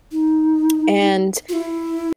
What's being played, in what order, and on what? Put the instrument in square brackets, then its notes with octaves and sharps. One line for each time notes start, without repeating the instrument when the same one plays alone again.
[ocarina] D#4
F4
E4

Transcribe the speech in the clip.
And